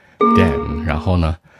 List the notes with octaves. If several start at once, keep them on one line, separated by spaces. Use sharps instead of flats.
A#3 G#4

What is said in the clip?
，then，然后呢